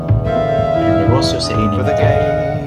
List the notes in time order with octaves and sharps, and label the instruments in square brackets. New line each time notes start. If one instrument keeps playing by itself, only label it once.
[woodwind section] A4 A#4 C5 [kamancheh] E5 F5
[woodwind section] E4
D4 D#6
[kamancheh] G#4 F5 [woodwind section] D#5 F#5